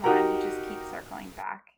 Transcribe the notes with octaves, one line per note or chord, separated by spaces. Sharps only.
D#4 F#4 G4 A#4 F#5 A#5